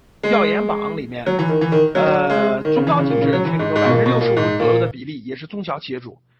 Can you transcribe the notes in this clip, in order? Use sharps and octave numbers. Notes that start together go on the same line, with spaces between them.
G#3
F#3
E3
D#3
E3
D#3
F#3
F#3
G#3
D#3
C#3
E3
C#3
A#2
C#3
F#3
E3
G#2
G#2
B2
A#2
B2
A#2
G#2
A#2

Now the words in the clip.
调研榜里面，呃中高净值人群里头百分之六十五左右的比例也是中小企业主，